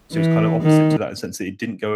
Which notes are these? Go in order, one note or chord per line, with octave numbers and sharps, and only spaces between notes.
E3
D#3